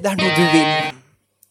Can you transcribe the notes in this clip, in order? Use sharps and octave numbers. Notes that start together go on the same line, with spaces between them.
D#4 A#4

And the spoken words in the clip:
Det er noe du vil.